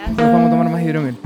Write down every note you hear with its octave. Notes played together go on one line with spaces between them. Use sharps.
A3
A#3